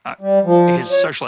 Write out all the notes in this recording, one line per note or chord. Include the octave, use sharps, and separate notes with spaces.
G3
F3
C#5